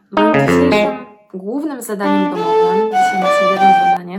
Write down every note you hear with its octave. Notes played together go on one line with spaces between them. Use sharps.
D#4
C#3
F2
G#3
D4
A4
F#5
D5
G5